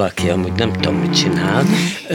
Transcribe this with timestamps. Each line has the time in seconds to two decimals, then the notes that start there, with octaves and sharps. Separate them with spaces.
0.19 F#2
0.35 F#2
0.49 F#2
0.64 F#2
0.80 D3
0.94 F3
1.09 D3
1.24 F3
1.39 D3
1.55 F3
1.69 D3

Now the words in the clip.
aki amúgy nem tudom, mit csinál,